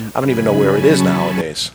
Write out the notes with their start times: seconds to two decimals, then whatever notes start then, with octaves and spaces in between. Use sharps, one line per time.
0.21 F#2 C#3 F#3 G#5 B5
0.68 A5 C#6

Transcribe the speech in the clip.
I don't even know where it is nowadays.